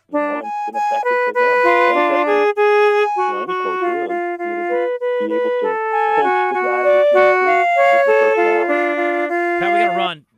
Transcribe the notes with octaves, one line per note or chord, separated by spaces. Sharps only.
D4
G#5
G#5
B4
B4
F4
D4
G#4
G#4
G#5
F#4
F#4
F4
F4
F4
B4
B4
B4
A4
G#5
F#4
F#4
D5
F#4
F5
C#5
A4
F4
D4
F4
F4
F5
F4